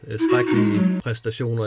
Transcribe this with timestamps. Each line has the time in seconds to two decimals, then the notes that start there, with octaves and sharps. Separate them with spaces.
0.19 E4
0.29 F#4
0.47 D#4
0.55 G#3
0.73 F#3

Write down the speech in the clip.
øh, skrækkelige præstationer